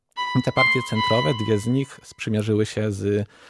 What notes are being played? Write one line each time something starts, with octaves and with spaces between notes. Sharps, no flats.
B5
C6
B5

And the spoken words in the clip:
I te partie centrowe, dwie z nich sprzymierzyły się z,